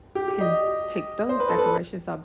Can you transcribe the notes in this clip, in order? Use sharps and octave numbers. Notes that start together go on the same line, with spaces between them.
G4
G4
D#5
C5
B4
A4
B4